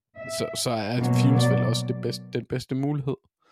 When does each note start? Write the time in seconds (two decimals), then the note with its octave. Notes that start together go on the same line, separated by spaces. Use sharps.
0.19 E5
0.97 B2 F#3 A#3
1.37 D5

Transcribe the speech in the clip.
så, så er Fields vel også det bedste, den bedste mulighed.